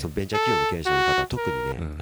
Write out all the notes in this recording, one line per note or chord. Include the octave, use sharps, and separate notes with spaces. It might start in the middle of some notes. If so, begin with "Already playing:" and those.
A4
F#4
A#4